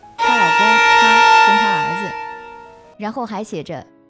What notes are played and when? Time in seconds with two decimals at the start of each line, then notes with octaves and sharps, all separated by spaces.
0.20 A#4 A5